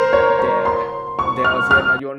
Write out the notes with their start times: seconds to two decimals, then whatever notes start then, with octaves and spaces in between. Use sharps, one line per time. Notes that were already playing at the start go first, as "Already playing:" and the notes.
Already playing: A#4 C5
0.13 C#5
0.39 A#5
0.65 C6
1.19 C#6
1.44 F6
1.71 F6